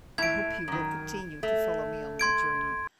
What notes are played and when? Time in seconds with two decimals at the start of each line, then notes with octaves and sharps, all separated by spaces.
0.18 A2 E4 G#6 D7
0.68 F#2 D#3
1.43 A3
2.19 C6 G#6 D7